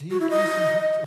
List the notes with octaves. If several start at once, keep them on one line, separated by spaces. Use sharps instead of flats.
F#4
E4
D#5